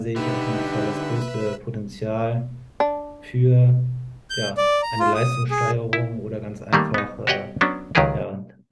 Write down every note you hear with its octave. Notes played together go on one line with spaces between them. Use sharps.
D3 B3 D#4 G4 B4 E5
D4
G6
D5
A#5
F4
D#6
G#4
E4
D#3 G3 A3 A#3
B3 D#4
F#4 G4 C#5 D#5 F#5 G5
F#3 B3 C#4 D4
C#2 D#3 F#3 G4 G#4 A#4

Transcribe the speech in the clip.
sehe ich auf jeden Fall das größte Potenzial für ja eine Leistungssteigerung oder ganz einfach äh, ja,